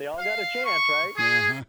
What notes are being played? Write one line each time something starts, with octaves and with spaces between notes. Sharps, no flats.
F5
C#6
G#4